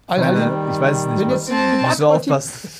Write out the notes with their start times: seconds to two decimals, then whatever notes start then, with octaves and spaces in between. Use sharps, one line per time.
0.16 D#3 G3
1.49 C4 A5